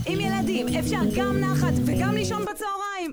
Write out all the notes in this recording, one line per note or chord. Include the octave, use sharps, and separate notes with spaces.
E3
A3
A3
B3
D#3
D#3
G#3
B3
D3
D3
B3
B2
F#3
F#3
F#3